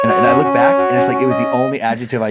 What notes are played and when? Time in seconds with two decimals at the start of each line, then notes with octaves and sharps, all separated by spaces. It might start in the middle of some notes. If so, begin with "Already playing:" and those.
Already playing: C#5
0.09 F#4
0.26 C#4
0.44 C#4
0.61 C#5
0.78 F#4
0.96 C#4
1.13 C#4
1.30 D#5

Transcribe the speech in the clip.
And I, and I look back, and it's like it was the only adjective I